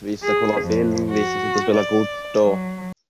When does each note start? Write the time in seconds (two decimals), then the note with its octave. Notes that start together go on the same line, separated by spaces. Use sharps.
0.24 G#4
0.63 F2
1.11 F#4
1.74 D5
2.44 F#3